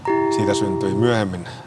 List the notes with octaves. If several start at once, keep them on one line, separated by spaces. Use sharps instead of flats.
E4 G4 A#5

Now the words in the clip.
siitä syntyi myöhemmin